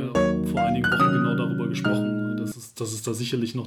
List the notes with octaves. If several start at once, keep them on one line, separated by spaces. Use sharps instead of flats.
D#2 D#3 F#3 A#3 D#4 C#5
F5
F#6
F6
C3 D#3 F#3 C#4 D#6
A#2 G#3 D#4 F6